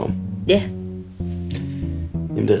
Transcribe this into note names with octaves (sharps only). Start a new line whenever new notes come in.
F#2 F#3
G#2
F#2 F#3
F2 F3
F#2 C#3
E2 E3
E2 E3
D#3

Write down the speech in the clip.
år? Ja. Jamen det